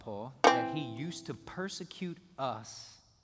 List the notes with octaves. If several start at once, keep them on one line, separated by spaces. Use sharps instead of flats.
E3 C4